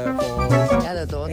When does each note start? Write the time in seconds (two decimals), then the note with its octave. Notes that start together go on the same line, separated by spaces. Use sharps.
0.06 C4
0.18 D5
0.37 C2 G4 D7
0.50 B2 C#4 A4 C#5 E5 B6
0.68 G#1 A#3 B3 C#5 C#6 D6